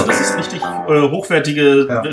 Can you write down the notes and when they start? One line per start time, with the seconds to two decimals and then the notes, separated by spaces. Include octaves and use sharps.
0.08 F#3 G3 B3 C4 D4 D#4
0.62 F2 G5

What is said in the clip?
Ja. Das ist richtig äh, hochwertige Ja.